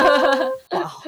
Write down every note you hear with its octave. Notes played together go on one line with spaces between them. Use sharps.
C5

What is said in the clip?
哇，